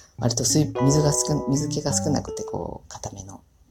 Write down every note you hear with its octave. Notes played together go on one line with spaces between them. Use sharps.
A#2
A2 C#4
F#4 B4 D#5 G#5 B5
B2 D#3 D4
G2 G3 C#5 G5
A4